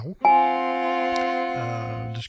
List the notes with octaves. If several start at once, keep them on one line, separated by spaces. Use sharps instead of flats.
C4 F4 F#5 G#5